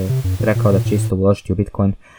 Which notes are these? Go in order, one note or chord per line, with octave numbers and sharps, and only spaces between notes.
C3
F#2
A2
A#2
A#2
A2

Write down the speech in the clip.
rekao da će isto uložiti u Bitcoin,